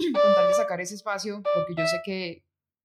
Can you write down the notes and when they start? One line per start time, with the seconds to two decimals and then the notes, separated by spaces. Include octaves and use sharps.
0.15 D5
1.45 D5
1.78 E5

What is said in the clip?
con tal de sacar ese espacio, porque yo sé que,